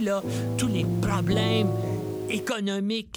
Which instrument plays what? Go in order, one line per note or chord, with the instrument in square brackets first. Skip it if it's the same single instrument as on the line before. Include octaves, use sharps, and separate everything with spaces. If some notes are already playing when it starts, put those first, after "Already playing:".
[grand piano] A2 E3 G3 B3
A#1 A2 F3 A#3
A2 F3 A#3 D4 F#4
G#1 G#2 D#3 F#3